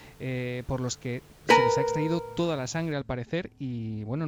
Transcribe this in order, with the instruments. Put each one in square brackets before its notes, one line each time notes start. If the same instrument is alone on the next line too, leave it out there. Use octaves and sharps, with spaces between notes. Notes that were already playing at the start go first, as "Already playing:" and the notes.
[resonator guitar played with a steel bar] A#4 [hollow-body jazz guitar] B4 G#5 A#5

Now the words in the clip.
eh, por los que se les ha extraído toda la sangre al parecer y bueno,